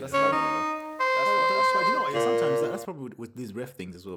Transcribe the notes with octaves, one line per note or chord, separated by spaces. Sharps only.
C#4
D#4
C5
A#2